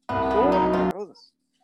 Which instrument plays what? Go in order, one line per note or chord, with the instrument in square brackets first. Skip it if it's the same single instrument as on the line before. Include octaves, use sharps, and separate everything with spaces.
[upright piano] C2 [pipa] B3
[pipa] B3
[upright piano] F#3
[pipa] D#4
[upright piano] F#3 [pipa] F4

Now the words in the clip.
súper rudos.